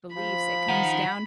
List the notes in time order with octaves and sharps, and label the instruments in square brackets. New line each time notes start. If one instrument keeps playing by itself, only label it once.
[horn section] F3 [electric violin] B5
[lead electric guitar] D#3 [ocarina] F#5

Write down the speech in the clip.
beliefs, it comes mm. down